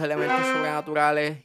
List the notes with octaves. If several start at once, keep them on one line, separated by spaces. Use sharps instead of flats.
B2
B3
C4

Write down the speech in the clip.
elementos sobrenaturales